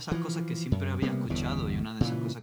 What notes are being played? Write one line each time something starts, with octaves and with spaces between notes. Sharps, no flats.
E3 F3
F#2
C3 G3 A#3 B3
G1 E2 B2
A#2 C#3 E3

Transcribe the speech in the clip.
esas cosas que siempre había escuchado y una de esas cosas